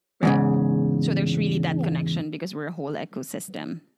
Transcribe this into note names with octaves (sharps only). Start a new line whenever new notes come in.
E2 G#2 C#3